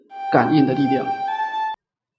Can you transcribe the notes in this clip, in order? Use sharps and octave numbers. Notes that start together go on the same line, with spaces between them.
G5
G5
G5
A5